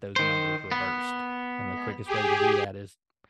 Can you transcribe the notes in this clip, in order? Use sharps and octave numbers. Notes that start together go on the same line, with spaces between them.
D#3 C5
B3
G4 G#4